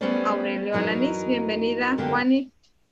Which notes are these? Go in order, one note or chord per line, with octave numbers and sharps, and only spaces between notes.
G3 A3 B3 C#4 C5 D5
F#2 E3 F#3 D#4 A#4
F#2 D3 A#3 B3 G4